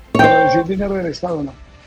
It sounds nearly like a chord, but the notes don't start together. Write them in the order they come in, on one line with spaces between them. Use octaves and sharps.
C#5 G5 C5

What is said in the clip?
para recibir dinero del Estado, no.